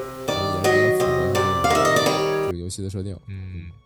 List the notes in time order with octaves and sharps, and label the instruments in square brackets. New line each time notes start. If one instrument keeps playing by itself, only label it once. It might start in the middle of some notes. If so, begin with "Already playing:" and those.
Already playing: [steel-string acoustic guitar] C3
D#3 D5
F#3 D#5
C3 D#5
C3 D5
F5
D#3 E5
D#5
D5
G3 C#5